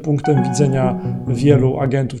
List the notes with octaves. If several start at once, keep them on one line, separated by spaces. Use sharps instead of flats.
F#5
F#3 G#5
F#3
F#3
B2
B2
B2